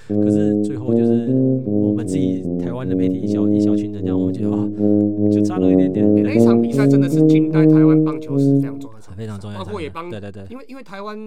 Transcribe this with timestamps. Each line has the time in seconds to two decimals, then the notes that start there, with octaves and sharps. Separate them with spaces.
0.10 G#2
0.88 A#2
1.27 C3
1.66 G#2
2.05 F#2
2.44 F2
2.83 F#2
3.22 G#2
4.01 F#2
4.39 G#2
4.78 G#2
5.18 G#2
5.56 F#2
5.96 G#2
6.35 A#2
6.73 C#3
7.12 D#3
7.52 D#3
8.30 C#3